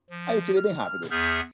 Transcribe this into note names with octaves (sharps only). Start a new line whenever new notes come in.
F3
F6
E2 B3 G#4 E5 F6 G6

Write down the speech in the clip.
aí eu tirei bem rápido.